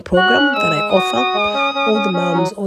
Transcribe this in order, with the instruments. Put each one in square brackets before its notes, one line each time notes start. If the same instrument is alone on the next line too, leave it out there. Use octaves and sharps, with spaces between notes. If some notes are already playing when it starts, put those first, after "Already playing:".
[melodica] F#4 [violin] F#6
[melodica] C#4
[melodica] G#3 [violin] E6
[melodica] G#3
[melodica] F#4 [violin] D#6
[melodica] F#4
G#3
C#4
C#4
C#4
C#4
F#3